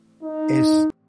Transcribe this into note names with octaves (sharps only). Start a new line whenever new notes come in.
D#4